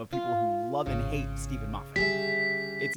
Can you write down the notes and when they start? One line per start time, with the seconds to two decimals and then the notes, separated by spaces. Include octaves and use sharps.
0.13 F4
0.86 G#1 C#3 B3
1.96 D3 G3 G4 G#4 E5 B6